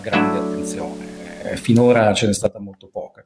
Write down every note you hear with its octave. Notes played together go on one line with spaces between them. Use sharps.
F#3 A3 D4 E4 E5